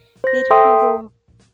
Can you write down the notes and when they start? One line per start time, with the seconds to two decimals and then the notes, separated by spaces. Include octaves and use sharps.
0.24 C5 A#6
0.50 A4 E5 G5 C6 D#6